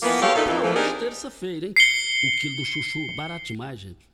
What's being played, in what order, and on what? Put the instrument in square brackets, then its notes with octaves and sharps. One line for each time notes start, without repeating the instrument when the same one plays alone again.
[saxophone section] E3 F3 A#3 B3
F#4 G4 A4 C#5 F5
A#2 A3 D#4
F2 E3
A#2 E3 F3
C4 D4 D#4 G4 G#4 A#4
[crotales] C7 C#7 G7